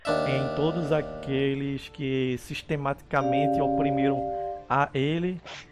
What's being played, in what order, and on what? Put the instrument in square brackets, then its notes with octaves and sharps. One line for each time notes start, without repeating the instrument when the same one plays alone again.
[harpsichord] D#2 D4 E5
[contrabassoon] C#3 [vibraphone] G4 D5 F5